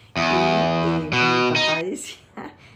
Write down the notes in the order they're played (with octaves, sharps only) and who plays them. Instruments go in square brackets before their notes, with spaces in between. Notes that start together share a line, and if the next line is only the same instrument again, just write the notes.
[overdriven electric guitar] E2
B2
D#4